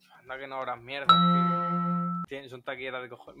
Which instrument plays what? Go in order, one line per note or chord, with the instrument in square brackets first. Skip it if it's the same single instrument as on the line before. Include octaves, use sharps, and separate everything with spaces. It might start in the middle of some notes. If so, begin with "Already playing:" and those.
[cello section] F3 [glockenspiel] E6